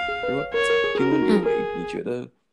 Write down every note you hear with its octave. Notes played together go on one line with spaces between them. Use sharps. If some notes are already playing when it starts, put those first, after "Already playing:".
Already playing: F5
G#4
B4
C#5
A#4 C#5
A#4
G#4
G#4
F#4 A#4
D#4
F#4
G#4
G#4 A#4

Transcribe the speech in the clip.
他说：“基努里维，嗯、你觉得？”